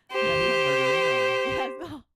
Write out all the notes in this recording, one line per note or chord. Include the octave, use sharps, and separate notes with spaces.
G4 C5